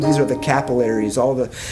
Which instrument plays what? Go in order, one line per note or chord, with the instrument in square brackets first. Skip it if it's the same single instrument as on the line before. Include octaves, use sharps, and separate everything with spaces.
[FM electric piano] C#4 D4 G#4 D#5 G5 A#5